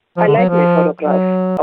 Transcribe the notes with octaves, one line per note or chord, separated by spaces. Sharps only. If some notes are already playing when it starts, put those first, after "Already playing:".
F3
D3
F#3
F3
F#3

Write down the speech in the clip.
I liked my photograph. I